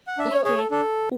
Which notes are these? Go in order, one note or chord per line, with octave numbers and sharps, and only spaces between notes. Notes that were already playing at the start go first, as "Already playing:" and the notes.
F#5
D4 E5
C#5
G#4 C#5
A4
D4 A4